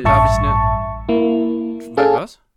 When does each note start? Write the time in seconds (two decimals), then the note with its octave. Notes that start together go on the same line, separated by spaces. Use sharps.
0.04 A1 G2 E5 A5 C#6
1.09 A#3 E4
1.97 C#4 G#4 A4 F5 A5